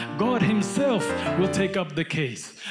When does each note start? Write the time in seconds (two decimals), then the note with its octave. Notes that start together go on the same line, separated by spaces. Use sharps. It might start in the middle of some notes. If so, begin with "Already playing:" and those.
Already playing: A#2
0.08 D4
0.25 G3
0.41 A#2
0.58 G3
0.76 D4
0.93 D4
1.00 A#4
1.09 F2 C5
1.26 D3 E5
1.42 F2 D5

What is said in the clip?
God Himself will take up the case.